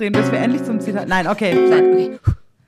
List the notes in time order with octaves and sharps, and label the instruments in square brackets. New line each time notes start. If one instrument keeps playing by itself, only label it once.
[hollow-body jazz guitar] C3 F#3 C#4
[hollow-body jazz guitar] A3 C4 [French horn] F#4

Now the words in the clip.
reden, bis wir endlich zum Zitat. Nein, okay. nein, okay.